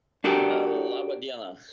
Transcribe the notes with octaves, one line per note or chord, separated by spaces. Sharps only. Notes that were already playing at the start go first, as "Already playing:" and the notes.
D4 F#4 G4 A4 A#4